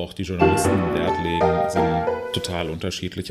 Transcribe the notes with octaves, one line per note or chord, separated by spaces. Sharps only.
F1 D#3 F4 F5 A5 E7
A1 B2 B3 D4 E4
A4
A#4 D#5 F5 G5
A#3 E4 A4 A#4 F5 G5
B4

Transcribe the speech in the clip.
auch die Journalisten Wert legen, sind total unterschiedlich.